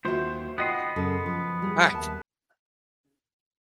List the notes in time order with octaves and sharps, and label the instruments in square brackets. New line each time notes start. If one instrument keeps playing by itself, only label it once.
[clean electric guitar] D#2 C5 [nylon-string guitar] F4 F#4 E5
[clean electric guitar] B3 D#5 C6 [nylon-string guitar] F#5 G5
[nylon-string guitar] F#2 C#3 A4
F3
G3 G#4
D#2 E5 A5